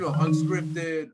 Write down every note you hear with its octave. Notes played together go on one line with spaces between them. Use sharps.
D3
E3
D#3
D#4